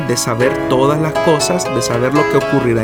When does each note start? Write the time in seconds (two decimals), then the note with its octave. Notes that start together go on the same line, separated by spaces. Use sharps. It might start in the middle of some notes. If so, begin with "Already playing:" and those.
Already playing: C#4 E4
0.40 C#3 E3 G#3
1.15 E4 G#4
1.40 F#4 A4
1.65 G#4 C5
1.91 C#3 G#3
2.15 E4 G#4
2.41 C#4 E4